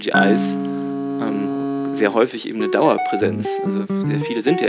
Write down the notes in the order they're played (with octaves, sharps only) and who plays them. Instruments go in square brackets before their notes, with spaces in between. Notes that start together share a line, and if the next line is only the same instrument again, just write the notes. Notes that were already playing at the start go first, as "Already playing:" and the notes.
[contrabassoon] C#3 [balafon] G3
[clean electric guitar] F#4
D5
F#5
G#2
G4
G3
G3
D3
A#4
F#4